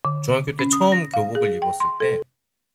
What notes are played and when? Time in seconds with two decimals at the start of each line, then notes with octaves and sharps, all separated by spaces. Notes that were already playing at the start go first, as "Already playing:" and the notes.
0.05 D3
0.59 C#4
0.73 D#6
0.92 A#6
1.14 F5
1.35 G#4
1.62 G5
1.80 C6
2.00 A4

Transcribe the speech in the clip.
중학교 때 처음 교복을 입었을 때,